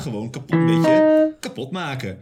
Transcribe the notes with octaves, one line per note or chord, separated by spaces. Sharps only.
E3
D#4